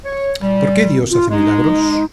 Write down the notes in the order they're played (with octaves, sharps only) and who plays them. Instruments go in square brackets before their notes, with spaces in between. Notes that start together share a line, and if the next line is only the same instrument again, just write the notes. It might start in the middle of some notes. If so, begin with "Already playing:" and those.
[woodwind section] C#5
A#2 G3
[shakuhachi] F4
[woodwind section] G#3 [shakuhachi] D#4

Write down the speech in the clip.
¿Por qué Dios hace milagros?